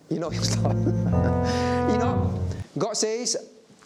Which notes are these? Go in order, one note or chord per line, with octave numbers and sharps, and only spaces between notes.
A1 F3
F2 C3 B3
G#1 F#2